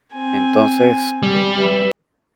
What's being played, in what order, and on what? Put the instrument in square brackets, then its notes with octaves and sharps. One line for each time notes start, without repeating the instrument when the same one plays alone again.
[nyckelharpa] C4 G#5
[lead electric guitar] G3
[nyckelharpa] B4 E5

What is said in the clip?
Entonces, em,